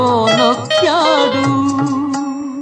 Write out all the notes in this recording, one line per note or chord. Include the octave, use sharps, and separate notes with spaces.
E5
D#5
D#5
C5
B4
C5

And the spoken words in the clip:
నొక్కాడు.